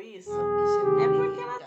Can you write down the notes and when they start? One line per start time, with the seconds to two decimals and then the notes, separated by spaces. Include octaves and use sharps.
0.27 E2 B2 F#3 G#4
0.80 D2 C3 D#3 F#3 G4